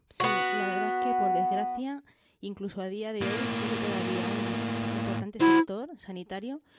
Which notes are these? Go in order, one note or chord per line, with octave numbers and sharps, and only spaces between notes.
B3 F#4
A2 A#3
E4 F#4 C5